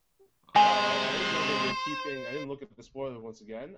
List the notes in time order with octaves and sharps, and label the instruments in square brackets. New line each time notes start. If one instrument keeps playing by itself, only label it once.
[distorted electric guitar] C3 G#3 [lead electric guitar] C5 [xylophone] G#5